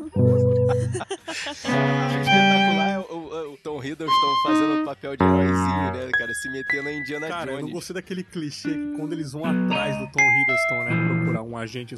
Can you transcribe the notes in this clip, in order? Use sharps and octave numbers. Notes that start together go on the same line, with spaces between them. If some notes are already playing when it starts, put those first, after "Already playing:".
G2 B2 B4
C#3 B3
G3 G5
C6
D#4
F#2
G#6
B6
D4
F#3 B3
C#2 D#5 A#5
G#5 C7
E5
A#2 E3 F3